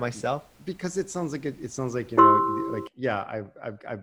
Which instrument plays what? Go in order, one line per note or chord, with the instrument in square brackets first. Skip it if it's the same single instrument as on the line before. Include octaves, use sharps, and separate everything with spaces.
[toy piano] E4 G4 C5 C6 E6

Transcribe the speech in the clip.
myself? because it sounds like it, it sounds like you know like yeah I've, I've I've